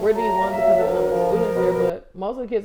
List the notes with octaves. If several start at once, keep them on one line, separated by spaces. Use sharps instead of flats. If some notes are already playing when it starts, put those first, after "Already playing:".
Already playing: A3
F#3 A#5
A#3 F5
E5
F#3
A4
D2 A#4
F3
F3
B2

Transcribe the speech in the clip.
We're D one because of the number of students there, but most of the kids